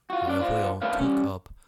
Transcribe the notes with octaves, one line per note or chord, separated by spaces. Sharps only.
F4 F#4
C#4 D5
D4 F4 C5
A3 D4 A#4 B4 C#5 F5
G3 C#4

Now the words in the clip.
好，要会哦，took up